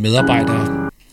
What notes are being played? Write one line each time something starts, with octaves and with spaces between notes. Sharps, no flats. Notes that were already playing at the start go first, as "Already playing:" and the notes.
F#2 C#3 E3 G3 F#6
D6